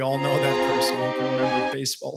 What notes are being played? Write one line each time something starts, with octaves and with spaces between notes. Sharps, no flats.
C4 F4 G#4 A#5
C4 D#4 G4
G#5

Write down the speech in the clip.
all know that person who can remember baseball